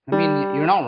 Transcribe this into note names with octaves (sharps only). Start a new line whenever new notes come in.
G3